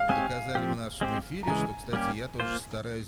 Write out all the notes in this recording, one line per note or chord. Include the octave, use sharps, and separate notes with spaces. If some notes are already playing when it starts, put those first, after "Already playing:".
Already playing: F5
G#3 C4 G4 C#5 G#5
F3 C4 G4
G#3 C4 G4 C5
A#5
C#3 E3 G#3 G#5
G3 A#3 C#4 G4
A#3 F4 C5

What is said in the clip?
доказали в нашем эфире, что, кстати, я тоже стараюсь